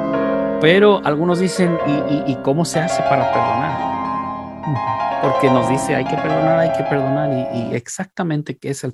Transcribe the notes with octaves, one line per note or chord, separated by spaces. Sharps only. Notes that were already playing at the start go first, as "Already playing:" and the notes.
Already playing: C#2 C#3 E3 G#3 C5 E5
A#4 C#5
A#4
A#4 C#5
C5 E5
C#2 C3 G3 C#5 F5
E5 G5
C#5 F5
F5 G#5
G5 A#5
G#5 C6
G#5 C6
G#5 C6
F2 C3 E3 G#3 G5 A#5
G5 A#5
G#5 C6
G#5 C6
G5 A#5
G#5 C6
G5 A#5
F5 G#5
C#5 F5
C5 E5
E5 G5
G5 A#5
C#2 C3 E3
F5 G#5
C#5 F5
E5 G5
E5 G5
E5 G5
F5 G#5
C#5 F5
G#2 E3 G3